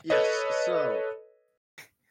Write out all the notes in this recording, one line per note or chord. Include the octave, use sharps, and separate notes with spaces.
A4 B4 C#5 D#5